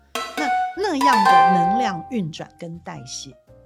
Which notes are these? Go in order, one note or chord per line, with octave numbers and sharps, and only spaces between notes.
E5
F#5
B5
A5
G4 C5 G5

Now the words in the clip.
那那样的能量运转跟代谢，